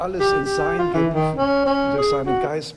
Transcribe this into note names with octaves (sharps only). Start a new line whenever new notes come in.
G4
G4
F4
E3
D#3
C#4
C#4
G#4
F#4